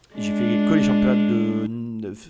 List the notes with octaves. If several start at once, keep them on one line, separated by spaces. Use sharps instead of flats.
G#3 D4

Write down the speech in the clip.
J'ai fait que les championnats de,